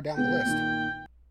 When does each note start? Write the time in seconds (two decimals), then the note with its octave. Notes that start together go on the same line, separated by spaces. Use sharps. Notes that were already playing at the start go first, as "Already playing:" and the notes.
0.17 B2 G#3 B3 G5
0.45 A#2 D#3